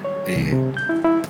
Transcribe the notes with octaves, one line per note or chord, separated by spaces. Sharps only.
C#5
C2
C3
G6
E4
E4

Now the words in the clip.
eh,